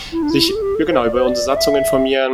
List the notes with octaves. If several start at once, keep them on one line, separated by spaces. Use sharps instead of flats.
E4
D4
E4
G4
A4
G4
A4
C5
D5
C5
D5
D5
E5